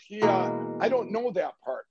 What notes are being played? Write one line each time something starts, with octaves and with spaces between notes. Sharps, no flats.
B2 E3 G#3 A#3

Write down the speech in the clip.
He uh I don't know that part.